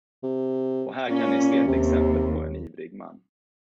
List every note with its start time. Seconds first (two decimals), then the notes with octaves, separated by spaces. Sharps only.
0.23 C3
1.08 A#2 C#4
1.67 D#2 C3